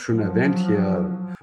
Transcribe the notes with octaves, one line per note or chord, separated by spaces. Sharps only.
F3 F#3